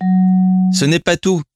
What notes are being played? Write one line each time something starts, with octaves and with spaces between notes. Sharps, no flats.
F#3